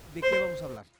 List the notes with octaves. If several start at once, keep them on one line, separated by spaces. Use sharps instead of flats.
C5